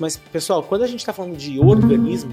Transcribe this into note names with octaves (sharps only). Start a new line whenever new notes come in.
C3
A3
A#3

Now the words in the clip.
mas pessoal, quando a gente tá falando de organismo,